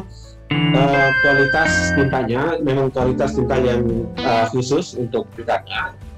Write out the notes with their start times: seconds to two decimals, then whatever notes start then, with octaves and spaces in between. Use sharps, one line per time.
0.51 D3 E3 F7
0.93 C5 G6
1.65 F2 D#4
3.01 D2 D4 D#4
3.32 G#4
3.50 A3 F4 C5
3.89 C#2 F3 D#4
4.18 B3 E4